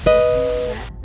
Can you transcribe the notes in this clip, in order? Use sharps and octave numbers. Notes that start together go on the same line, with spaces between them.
B4 D#5